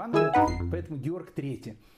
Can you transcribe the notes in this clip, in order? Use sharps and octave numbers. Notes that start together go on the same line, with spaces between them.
D#3 E4 G#4 G#5 E6
G2 D#4 B4 F#5
G1 F2 C7
F2